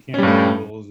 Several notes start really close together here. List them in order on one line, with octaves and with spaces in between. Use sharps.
C#4 G3 G2 A3